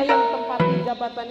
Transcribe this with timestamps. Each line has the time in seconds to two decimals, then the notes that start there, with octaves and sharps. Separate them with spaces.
0.09 A#4 E5 F#5
0.60 E3 F#3 B4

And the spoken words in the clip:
yang tempati jabatan